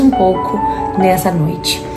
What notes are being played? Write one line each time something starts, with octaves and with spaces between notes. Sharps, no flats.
F#5
B5
A5
G#5
G#5
F#5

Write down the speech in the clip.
um pouco nessa noite.